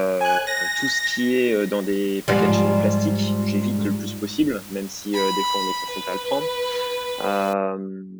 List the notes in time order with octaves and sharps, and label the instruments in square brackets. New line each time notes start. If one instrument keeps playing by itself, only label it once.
[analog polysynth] G#5 F#6
A#6
[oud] G#2 F3 G3
[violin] B5
B4